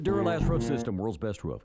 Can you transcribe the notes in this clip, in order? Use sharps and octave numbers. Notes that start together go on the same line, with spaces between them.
A2
F#1
A#2